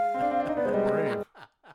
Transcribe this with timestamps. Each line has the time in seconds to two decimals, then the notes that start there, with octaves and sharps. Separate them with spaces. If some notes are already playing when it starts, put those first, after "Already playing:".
Already playing: G#3 F5
0.14 C4
0.22 D4
0.31 C4
0.40 D4
0.48 D#4 D#5
0.56 B3 D5
0.65 G#3 C5
0.74 G3 D#5
0.82 G#3